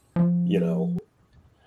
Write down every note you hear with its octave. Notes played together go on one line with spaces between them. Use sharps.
F3